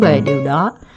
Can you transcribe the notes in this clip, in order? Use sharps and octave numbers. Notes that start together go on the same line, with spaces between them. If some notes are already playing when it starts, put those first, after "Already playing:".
A2 G#3 C#5
C#5